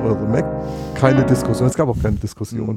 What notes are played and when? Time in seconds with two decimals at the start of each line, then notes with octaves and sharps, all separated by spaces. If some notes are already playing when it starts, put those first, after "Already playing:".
Already playing: C#2 C3 D#3 C4
0.29 C#2 C3 D#3
1.06 D4
1.16 C2 B2 F#3 A3 C#4